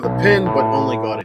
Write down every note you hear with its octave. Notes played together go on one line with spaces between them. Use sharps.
B1
A2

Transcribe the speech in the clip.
the pin, but only got a